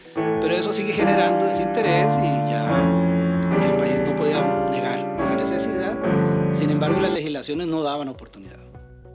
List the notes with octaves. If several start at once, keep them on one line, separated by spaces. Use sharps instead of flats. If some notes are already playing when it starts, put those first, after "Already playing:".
A2 E3 A3
E3 G3 D4 F4
D3 A3 D4 F4
F2 E3 A3 C#4
E2 C#3 G3 D4
C#3 G3 D4 F4
A2 G3 C#4 E4
G2 D3 F3 A3 C#4
A2 G3 D4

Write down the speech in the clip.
Pero eso sigue generando ese interés y ya el país no podía negar esa necesidad. Sin embargo, las legislaciones no daban oportunidad.